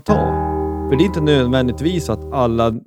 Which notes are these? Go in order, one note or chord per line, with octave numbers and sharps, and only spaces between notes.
D#2 G3 G#5
C5 B5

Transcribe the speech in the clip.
tar. För det är inte nödvändigtvis att alla